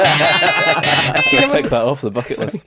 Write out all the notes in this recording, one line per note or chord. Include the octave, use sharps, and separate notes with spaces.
D3
F4
G#4
C#3 F#4
C5